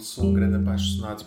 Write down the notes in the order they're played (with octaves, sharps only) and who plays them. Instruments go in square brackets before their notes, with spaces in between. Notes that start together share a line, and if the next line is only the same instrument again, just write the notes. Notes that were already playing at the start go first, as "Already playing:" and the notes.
[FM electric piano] F2 G3